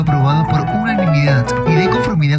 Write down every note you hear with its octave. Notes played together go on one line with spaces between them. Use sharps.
E3 F#5
A2 A5
E3 F#5
E3 F#5
C#4 F#5
C#5
C#4 E5
A2 C#5
B3 B4
F#3 A4
F#4
A2 A4
B4